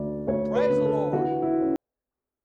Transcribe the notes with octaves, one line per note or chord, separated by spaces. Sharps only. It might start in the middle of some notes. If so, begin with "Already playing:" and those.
Already playing: D2 D3 D5
D2 C#5
B4
D3
A4
E3 F#4
E4
C#4